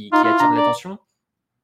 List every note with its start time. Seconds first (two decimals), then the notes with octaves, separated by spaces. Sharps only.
0.12 D#4 F4
0.24 E4 F4
0.40 D4 A#5
0.58 D5